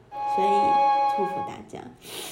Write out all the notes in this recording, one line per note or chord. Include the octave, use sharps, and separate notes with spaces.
C#5 G#5